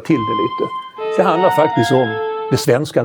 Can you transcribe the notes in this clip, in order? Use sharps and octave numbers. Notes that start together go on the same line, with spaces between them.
C6
A4 D#5
F#5 A#5
F5 G#6
A4